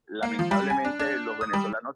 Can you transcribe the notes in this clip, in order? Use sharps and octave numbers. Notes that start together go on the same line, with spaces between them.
A#3
F3
G3
G#5
D4
D4
D#6
G3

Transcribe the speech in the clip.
lamentablemente los venezolanos